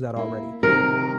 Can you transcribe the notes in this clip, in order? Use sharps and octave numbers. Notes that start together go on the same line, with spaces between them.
A#3 E4
C3 D#3 A#4 G#5